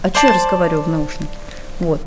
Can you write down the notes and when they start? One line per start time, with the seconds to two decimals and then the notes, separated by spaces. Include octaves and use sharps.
0.15 C5 D5 A5